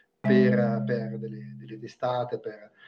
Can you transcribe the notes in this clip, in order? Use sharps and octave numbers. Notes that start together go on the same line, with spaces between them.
C3 G#3 E5